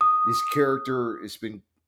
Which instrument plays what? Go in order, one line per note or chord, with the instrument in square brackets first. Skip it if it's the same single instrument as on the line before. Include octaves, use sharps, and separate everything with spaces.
[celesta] D#6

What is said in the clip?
his character has been